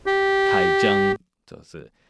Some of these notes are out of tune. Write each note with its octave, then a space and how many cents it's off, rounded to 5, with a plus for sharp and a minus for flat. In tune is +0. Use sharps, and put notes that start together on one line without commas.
G4 -10